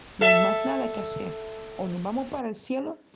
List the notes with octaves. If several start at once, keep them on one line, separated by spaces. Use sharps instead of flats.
A4 E5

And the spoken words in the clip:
no hay más nada que hacer. O nos vamos para el cielo